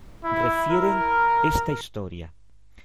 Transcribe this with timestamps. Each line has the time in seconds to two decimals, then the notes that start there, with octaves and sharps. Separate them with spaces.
0.24 E4
0.70 A#4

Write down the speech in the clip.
refieren esta historia,